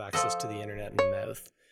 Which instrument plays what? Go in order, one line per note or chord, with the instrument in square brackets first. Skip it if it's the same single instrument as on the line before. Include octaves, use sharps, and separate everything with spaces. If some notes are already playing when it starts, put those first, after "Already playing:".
[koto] F3 A4 D#5
[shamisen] C#5